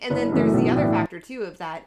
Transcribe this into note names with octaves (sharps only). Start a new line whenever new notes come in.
F#1
F#2 E3 A3
B1
A2 E3 D4